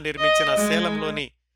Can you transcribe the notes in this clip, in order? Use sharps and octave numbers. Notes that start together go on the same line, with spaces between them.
D#5
G#3